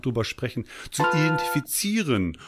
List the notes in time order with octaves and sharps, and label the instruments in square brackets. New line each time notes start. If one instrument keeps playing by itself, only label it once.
[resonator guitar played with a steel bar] F4 B4 [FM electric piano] A5 F6